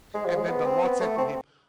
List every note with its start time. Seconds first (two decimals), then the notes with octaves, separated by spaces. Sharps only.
0.14 G#3
0.25 F3
0.37 G#3
0.48 B3
0.65 C4
0.83 B3
1.00 A3
1.18 C4